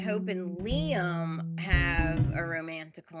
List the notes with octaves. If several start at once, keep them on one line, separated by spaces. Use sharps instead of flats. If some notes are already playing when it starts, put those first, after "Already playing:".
Already playing: F#3
F#3
E3
C#3
D#3
B2
C#3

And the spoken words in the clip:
Hope and Liam have a romantical